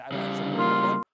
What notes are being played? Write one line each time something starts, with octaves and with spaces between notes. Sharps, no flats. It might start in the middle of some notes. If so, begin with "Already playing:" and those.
C#3 G3
A#3 F4